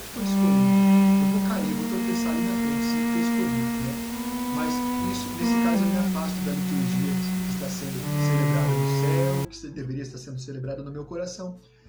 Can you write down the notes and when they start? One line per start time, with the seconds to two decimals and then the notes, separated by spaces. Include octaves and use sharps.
0.19 G3
1.49 A#3
4.11 B3
5.40 A#3
5.74 G3
6.07 F#3
8.03 D3
8.67 C#3